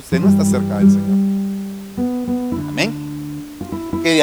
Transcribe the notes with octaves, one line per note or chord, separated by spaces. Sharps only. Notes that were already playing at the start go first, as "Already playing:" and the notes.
F3
G2 E3 G3
G3
G3
B3
B3
E4
D2 D3 D4
F4
E4
E4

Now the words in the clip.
usted no está cerca del Señor. Amén. Que de